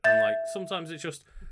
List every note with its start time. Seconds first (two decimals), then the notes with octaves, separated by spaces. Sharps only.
0.04 E5 G6 A6